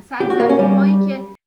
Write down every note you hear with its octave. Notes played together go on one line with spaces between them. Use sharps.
G4
F#4
A#3
C#4
G3